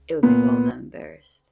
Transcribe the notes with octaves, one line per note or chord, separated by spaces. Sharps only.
A#2 B3